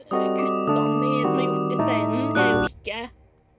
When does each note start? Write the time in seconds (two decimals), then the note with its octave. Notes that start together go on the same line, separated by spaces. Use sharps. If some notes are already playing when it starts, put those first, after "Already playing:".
0.11 G3 C4 F#4 A4 D#5 D#6
0.39 D6
0.68 D3 A3 D4 D#6
1.23 D#3 G3 C4 F#4
1.79 A2 A3 D#4 A4
2.35 A#2 G3 D4 F#4 F#6